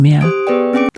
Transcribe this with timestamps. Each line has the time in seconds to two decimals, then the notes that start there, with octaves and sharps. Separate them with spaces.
0.21 G4 C5 D#6 D7
0.47 B3 G#4 B4 D5 G5
0.73 C4 C#4 G#4 G5 D6 D7